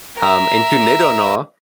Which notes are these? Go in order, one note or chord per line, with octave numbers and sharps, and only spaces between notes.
A#4 E5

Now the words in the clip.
Um en toe net daarna